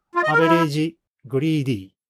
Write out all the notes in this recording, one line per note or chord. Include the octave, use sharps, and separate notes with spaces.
F4
D#5
A#4
E4